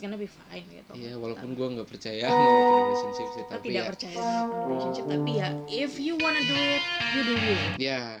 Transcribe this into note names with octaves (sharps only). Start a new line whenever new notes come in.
B3 A#5
A#3
C3
D3
B4
F4
A#3
G2 C#4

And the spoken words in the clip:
gonna be fine gitu. Iya, walaupun gue nggak percaya sama open relationship sih, tapi tidak ya, percaya dengan open relationship, tapi ya if you wanna yeah. do it, you do you. Iya.